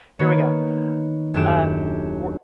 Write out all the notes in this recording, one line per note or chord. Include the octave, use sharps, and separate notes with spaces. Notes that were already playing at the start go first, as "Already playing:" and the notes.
D#3 A#3 B3 C#5
D#1 F#2 A3 D4 G4 E7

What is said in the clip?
here we go. Uh,